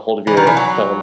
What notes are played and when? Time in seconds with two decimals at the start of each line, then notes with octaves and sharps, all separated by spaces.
0.27 E3
0.37 D#3
0.47 E3
0.57 F#3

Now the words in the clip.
hold of your phone